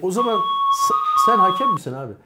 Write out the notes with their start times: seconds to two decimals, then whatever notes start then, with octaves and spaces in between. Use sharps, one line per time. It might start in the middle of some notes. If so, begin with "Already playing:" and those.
0.17 C#6
0.90 D#6
1.03 D#6
1.15 C#6
1.38 C#6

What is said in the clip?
o zaman sen hakem misin abi?